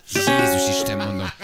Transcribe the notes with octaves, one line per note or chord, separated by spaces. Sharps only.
G4
C#4
F#4